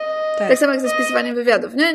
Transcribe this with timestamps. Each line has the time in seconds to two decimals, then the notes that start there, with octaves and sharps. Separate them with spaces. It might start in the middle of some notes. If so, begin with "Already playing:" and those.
Already playing: D#5
0.86 D#5